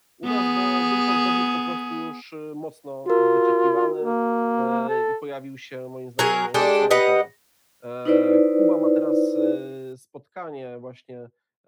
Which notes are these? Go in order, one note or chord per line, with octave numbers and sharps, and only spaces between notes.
B3 G#4
F4 F#4 A#4
A#3
A4
F#3 G#4 A#4
G#3 D4 G4 A4
G3 B4 D#5 F#5
D#4 E4 B4 C5 D5